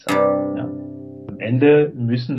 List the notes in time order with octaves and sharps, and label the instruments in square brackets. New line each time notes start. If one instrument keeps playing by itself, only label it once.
[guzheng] G2 C3 G3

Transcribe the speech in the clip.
sein, ja. Am Ende müssen